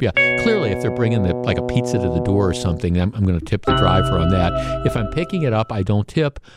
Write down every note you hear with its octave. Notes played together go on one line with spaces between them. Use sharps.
B2 C#5
G#1 C3 D#4 E5 E6 F#6 F#7